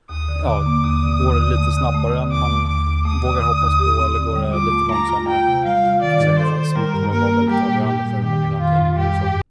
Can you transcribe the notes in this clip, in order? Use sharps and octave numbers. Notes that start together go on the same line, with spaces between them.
D#2 D#6
D3
D3 D6
A#3
D#2 D#6
D3
D#2
D3
A3
D3
A3
D3
D#2 D6
A3
D#2 D6
D#2
A3 D#6
D3
D3
D#2
G4
C4
D3
G3
F4 D6
A3
A3 A#5
F4
F4 G5
C3
G3 F5
F4
D#3 D5
D#3
A4 C5
D#3
G3 A#4
G2
A#3 A#4
A#3
G3 G4
A#2
G3 G4
A#2
D#3 G4
F2
D#3 F4
F2
G3 G4
G2